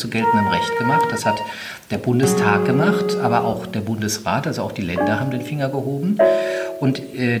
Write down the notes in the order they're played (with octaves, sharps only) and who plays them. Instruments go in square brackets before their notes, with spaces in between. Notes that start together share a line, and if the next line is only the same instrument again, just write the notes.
[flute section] A#4
A#5
[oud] F#3 [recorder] G#4
[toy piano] D4 G#4 D5 C#6
E4 F#4 A#4 C#5 D5 E5